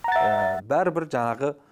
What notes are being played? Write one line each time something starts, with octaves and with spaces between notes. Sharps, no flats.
E5 F#5 A#5 A6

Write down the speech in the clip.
бәрібір жаңағы